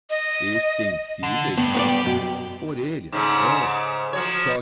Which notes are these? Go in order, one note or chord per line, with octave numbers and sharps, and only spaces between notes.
D#5
D3
G2 B3
B3 B4 D5
G4
F#2 B2
G#2 C#3 A3
F3 F#3 C#5